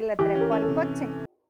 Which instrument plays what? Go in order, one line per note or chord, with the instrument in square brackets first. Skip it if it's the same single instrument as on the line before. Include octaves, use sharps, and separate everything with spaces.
[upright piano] E3 [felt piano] G4
[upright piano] C#4
[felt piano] A#4
[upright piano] C#4
[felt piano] A4
[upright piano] C3